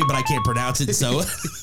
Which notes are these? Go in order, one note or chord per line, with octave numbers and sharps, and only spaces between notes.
C#6
C6
A5
C#6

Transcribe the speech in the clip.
it, but I can't pronounce it. So